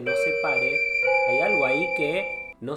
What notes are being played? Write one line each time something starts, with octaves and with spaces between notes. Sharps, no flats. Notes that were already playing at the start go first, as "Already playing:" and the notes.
A#4 C#5 G6 D7
B4 C5 G#5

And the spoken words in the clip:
no se pare, hay algo ahí que no